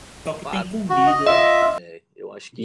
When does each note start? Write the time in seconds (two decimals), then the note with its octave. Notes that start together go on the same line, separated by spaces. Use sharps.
0.90 F#4
1.07 D#5
1.26 F4 D#5 E5